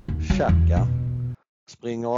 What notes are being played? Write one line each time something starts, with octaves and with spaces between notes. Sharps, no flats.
D#2
F#3
E2
B2